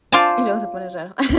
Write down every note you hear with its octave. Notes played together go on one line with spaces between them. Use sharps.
F4 C5 D5 G#5 A5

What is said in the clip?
Y luego se pone raro.